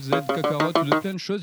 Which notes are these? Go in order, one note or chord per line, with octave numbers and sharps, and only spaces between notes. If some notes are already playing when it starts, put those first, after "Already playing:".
C#3
C#3
D3
D#3
E3
D#3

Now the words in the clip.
Z, Kakarot, de plein de choses.